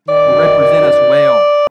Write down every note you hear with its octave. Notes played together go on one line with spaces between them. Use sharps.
D#3 D5
F#2
D#3
D#3
F#2